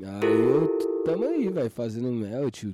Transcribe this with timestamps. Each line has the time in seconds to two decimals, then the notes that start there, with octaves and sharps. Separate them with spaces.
0.22 E4 F4 G4 A4 A#4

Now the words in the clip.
Aí eu tamo aí, velho, fazendo melt.